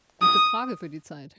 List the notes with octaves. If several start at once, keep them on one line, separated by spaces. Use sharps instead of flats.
D#6